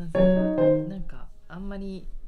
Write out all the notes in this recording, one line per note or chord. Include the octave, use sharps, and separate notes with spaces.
F#3 C#5
D#4
D#3 C5